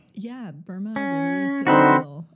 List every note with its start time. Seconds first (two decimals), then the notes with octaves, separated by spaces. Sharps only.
0.96 C#4
1.67 D3 C4 D#4 F#4 B4 C5